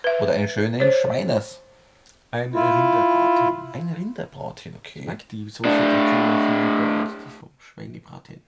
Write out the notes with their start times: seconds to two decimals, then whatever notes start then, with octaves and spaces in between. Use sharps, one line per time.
0.04 B4 E5
0.80 C5 C#5
2.54 E4 F4
5.65 A2 D4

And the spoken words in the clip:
oder einen schönen Schweiners? Ein Rinderbraten. Ein Rinderbraten, okay. Ich mag die Soße dazu immer viel lieber als die vom Schweinebraten.